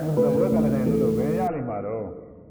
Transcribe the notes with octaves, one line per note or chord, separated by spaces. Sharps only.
A3 B4
C#3
A#4
D2
A3
E3 A4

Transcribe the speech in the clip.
သဘောကလည်းတိုင်းလို့လို့ဘယ်ရလိမ့်မှာတော့